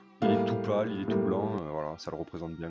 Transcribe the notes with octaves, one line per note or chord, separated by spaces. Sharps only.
A2 G3 A#3 F5
A2 G3 A#3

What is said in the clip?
il est tout pâle, il est tout blanc, euh, voilà, ça le représente bien.